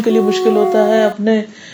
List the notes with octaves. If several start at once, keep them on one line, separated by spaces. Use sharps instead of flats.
F#4
F5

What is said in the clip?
کے لیے مشکل ہوتا ہے۔ اپنے